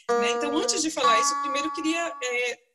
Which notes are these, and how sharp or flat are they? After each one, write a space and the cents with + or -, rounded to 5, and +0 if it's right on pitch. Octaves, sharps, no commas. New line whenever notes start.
A#3 +30
C#4 +35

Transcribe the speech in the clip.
Né? Então, antes de falar isso, primeiro eu queria é,